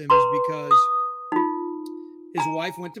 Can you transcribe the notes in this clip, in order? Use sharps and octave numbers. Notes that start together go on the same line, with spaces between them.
B4 A#5 C6
D#6
D#4 F4
G#5 A#5